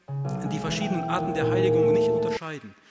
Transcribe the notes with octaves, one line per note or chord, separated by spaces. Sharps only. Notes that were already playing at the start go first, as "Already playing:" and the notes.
C#3
B1
G#3
E3
G5
D#2
A#2
G#4
A3
A5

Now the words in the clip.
die verschiedenen Arten der Heiligung nicht unterscheiden,